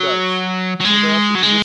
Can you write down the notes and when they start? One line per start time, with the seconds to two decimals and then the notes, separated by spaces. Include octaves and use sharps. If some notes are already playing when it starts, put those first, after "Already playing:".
Already playing: F#3
0.81 F#3
0.85 G#3
1.35 F#3
1.43 G#3